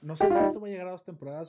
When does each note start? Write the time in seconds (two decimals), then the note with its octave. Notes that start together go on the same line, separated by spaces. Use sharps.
0.20 G#3 G4
0.30 F4
0.35 G3 D#4